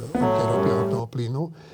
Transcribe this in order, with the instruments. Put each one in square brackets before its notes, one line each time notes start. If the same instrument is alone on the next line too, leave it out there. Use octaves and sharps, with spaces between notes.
[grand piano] B3
[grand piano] A2 A3 [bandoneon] F#3
[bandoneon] F#2 [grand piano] G3